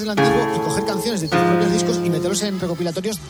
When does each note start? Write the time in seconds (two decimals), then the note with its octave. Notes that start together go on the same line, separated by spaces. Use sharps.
0.17 A2 C#3 G#4
1.32 G#2 F3 G#3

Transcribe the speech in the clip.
del antiguo y coger canciones de tus propios discos y meterlos en recopilatorios